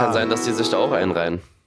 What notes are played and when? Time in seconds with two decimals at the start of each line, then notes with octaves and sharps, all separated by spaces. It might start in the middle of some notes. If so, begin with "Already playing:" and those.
0.12 B2 F#3 B3 E4
0.22 F#4
0.31 E4
0.39 G#4
0.48 A4
0.59 G#4
0.71 A4
0.84 E3 B3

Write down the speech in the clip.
kann sein, dass die sich da auch einreihen.